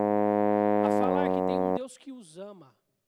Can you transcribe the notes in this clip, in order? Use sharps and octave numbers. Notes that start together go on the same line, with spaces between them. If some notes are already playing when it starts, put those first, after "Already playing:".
Already playing: G#2
F#2